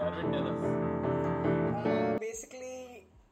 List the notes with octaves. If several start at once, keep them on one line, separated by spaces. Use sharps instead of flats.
F2
C3 E3 A3 D4
F2
C3 E3 A3 D4
F2
C3 E3 A3 D4
F2
C3 E3 A3 D4
A#2
F#3 A3 D4